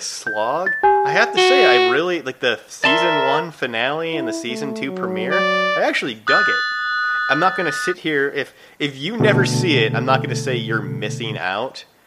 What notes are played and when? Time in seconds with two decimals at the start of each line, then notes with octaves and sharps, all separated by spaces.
0.27 G6
0.66 A6
0.83 G4 G#5 G6
1.37 F#4 G7
2.84 A#4 D5 E5 A5 C6
4.13 E4
4.47 A3
4.87 F#3
5.31 D5
6.27 D#6 F#6 A6
9.20 B2 D3 A3 A4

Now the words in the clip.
slog. I have to say, I really like the season one finale and the season two premiere. I actually dug it. I'm not going to sit here if if you never see it. I'm not going to say you're missing out.